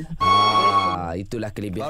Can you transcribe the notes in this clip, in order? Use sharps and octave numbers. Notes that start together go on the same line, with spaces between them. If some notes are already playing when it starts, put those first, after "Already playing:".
C#6